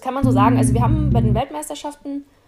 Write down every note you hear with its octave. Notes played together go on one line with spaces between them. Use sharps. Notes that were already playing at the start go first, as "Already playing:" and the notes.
A#2 C4
A#2
C2
C2
A#2